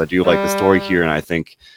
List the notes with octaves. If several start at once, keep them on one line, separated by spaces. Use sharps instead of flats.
G3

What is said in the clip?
I do like the story here, and I think